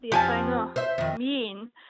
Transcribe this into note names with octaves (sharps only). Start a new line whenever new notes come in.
F2 F3 G4 G#5 A5
C5 E5
F2 D#3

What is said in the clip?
there saying, oh, men.